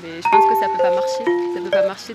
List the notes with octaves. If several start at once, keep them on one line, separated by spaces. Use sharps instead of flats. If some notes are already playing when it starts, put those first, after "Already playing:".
A#5
G4 A5
C5
F4
D5